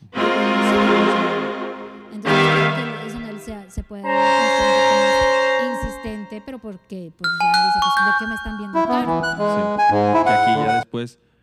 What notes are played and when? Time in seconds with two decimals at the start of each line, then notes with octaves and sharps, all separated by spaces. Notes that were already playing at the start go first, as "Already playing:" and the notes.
0.15 G#3 C4 F4 F#4 A#4 D#5
2.26 D#3 G3 B3 G4 E5 F5
4.06 C#4 C5 A#5
7.24 F6
7.41 G#5
7.54 F#6
7.82 C#6
7.97 G6
8.74 E4
8.89 B3
9.06 E3
9.23 F#6
9.38 G#3
9.78 G#5
9.90 G#2
10.14 E4
10.26 F#5
10.54 D3
10.68 F#5